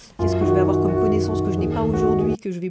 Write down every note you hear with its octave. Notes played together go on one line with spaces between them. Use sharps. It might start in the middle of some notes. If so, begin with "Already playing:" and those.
F#2 F4
D#3 F#4
D#3 F#4
D#3 F#4
F#2
F#4
D#3
D#2 G#4
D#2
F#4
D#3
G#4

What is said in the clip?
qu'est-ce que je vais avoir comme connaissance que je n'ai pas aujourd'hui, que je vais